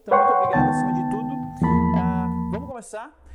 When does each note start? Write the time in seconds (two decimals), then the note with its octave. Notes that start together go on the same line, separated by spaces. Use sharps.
0.11 B4 C#5 F#5 G5 C6 C#6
0.53 C#2 D#3 B3 G5 A5 A6
1.61 E2 F3 A#3 A5 B5